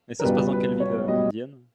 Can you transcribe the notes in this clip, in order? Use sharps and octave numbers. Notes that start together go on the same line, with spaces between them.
A#4
C#2 B2 G3 B4
B4
C#5
B2 G3 D#5